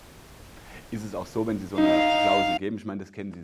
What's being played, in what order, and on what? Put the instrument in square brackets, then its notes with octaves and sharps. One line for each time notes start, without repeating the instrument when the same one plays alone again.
[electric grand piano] D#4 [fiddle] F5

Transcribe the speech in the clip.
ist es auch so, wenn Sie so eine Klausel geben, ich meine, das kennen Sie